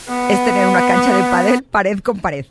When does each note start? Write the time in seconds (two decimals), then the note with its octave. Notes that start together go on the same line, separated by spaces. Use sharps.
0.09 B3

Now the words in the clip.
es tener una cancha de pádel pared con pared.